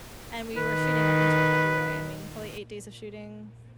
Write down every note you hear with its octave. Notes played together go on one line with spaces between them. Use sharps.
D#3 B4